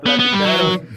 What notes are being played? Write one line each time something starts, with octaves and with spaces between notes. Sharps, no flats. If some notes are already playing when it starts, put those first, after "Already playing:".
B3
B3
G3
F#3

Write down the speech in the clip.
platicaron.